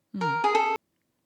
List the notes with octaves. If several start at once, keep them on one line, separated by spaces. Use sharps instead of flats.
A#4
G#4
A4